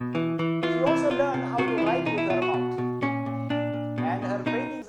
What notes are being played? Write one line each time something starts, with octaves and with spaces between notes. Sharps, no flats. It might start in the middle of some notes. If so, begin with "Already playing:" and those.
Already playing: B2
E3
E3
E3 F4
C3 E4
C3 F4
C3
C3 F#4
F4
E4
E3 F4
B2 D#4
E4
B2 F4
F#4
B2
B2
A#2 C#4
A#2
A#2 D4
A#2
B2
B2
B2 D#4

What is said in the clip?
She also learned how to write with her mouth. And her paintings